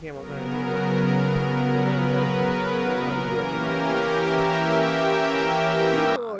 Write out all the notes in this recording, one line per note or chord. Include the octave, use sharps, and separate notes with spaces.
C#3 F#3 B3 A#4
B4
E3 A#3 C#4 A#4
G4
A#4
E5
G5